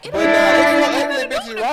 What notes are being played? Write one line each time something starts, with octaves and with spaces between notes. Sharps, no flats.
D4 E4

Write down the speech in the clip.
it But ain't nah, they fuck ugly nothing to do bitches with raw.